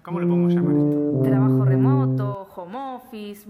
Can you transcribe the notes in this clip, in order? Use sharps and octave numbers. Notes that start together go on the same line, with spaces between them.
F3
D3
C3
C3